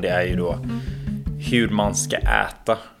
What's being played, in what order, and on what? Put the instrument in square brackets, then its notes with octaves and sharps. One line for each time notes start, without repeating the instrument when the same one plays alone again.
[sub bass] B2 [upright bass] G3
[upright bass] F#3
[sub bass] C3 [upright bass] A3
[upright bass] B3
A#3
[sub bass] C#3 [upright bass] G3
[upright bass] G#3
[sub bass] D3 [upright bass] A3
[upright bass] A#3
A#3
B3